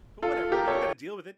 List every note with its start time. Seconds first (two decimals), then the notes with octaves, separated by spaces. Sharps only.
0.22 F4 A4
0.52 G4 A#4
0.68 A4 C#5